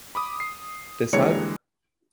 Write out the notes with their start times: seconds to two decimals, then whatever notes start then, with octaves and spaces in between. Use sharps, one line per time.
0.15 B5 D6 D#6
0.40 C7
1.13 D#1 D3 E3 G#3 C#5 C#7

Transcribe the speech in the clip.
Deshalb,